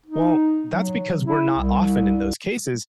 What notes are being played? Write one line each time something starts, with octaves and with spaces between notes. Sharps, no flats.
D#4
F#3
E4
C2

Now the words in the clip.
Well, that's because we're not often in those cases.